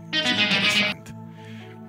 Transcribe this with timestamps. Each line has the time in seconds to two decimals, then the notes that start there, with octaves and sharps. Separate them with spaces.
0.13 D#4
0.25 B3
0.38 G#3
0.50 G3
0.63 G#3
0.75 G#3